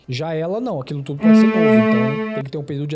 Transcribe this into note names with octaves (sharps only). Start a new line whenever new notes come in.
A3